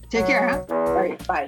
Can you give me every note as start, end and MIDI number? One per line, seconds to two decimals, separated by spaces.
0.14 0.57 54
0.70 1.00 40